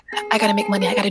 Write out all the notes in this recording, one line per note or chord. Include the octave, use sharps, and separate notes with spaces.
G#4
A5
G#4
B4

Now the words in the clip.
gotta, I gotta make money. I gotta